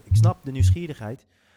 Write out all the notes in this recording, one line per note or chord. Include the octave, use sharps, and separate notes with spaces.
F#2
A2
F#2